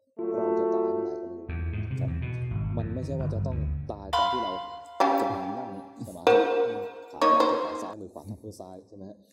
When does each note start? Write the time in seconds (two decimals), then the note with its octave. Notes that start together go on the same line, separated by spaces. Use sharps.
0.19 F#3 A3 F4
1.49 E2
1.73 G#2
1.90 C3
2.07 E2
2.22 B2
2.51 G#1
2.79 F2
3.03 D#3
3.20 G1
3.51 D2
4.13 F5 B5 C6 F6
5.00 C#4 G4 F5
6.27 A#4 C5 F#5
7.21 A#3 D#4 C#5
7.40 C5